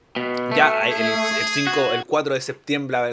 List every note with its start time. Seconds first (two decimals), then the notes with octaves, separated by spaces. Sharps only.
0.16 B2
0.51 A3
0.91 G#4
1.67 F#4